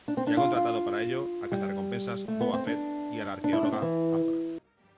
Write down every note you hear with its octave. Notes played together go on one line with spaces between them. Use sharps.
D4
C4
D4
F4
F4
G3
A3
B3
C4
D4
D4
E4
D4
C4
E3